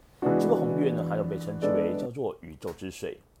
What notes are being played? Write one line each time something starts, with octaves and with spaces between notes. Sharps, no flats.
E3 G#3 B3 D4 F#4
G#3 B3 D4 A4 D5